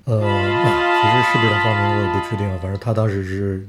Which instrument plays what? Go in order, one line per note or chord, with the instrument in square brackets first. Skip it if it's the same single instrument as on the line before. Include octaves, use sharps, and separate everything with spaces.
[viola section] F4 D#5 F5 A5 B5